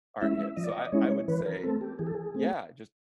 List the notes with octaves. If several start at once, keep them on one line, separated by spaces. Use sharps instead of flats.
G#3 C#4 E4 E5
F3 D#5
D5
D#5
G#3 C#4 E4 C#5
E3 B4
A#4
A3 C4 A4
G4
E3 G#4
A4
G#4
A3 C4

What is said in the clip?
aren't hits. So I I would say, yeah, just